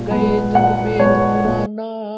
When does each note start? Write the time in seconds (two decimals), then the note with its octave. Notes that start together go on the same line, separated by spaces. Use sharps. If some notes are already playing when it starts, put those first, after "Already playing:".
Already playing: A#2
0.11 G#3 B3
0.55 A#2 F#5
0.99 G#3 B3 C#5
1.44 A#2